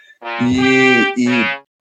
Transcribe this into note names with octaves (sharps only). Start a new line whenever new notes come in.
A#2
G4
C#3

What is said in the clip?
e, e,